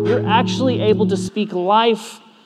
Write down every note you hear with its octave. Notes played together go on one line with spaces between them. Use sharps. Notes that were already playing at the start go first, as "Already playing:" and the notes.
Already playing: A2 G#4
F#3
A2
F#3